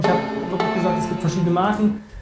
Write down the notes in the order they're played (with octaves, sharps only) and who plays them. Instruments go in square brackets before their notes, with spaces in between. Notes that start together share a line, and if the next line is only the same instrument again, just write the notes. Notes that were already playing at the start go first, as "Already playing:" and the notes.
[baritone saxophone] C#3 [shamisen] A3 A4
[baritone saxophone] C3
C#3
F3
[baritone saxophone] F#3 [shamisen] A3 A4
[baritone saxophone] F#3
F#3
F3
F#3
F3
B2
A2
F#2